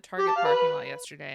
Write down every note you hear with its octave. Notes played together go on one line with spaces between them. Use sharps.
G4
A5
F5
B4